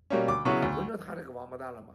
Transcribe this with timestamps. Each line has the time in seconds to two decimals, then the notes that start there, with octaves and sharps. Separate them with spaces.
0.10 B2 G3 A#3 C#4
0.28 D2 D6
0.45 C#3 F#3 B3 E4 C#6
0.63 D2